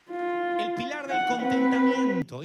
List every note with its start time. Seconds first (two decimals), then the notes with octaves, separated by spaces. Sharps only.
0.11 F4
1.10 F#5
1.40 C4 B4